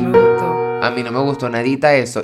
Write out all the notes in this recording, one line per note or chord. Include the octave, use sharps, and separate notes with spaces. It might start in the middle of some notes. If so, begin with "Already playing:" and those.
Already playing: B2
A#4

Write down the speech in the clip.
no me gustó. A mí no me gustó nadita eso.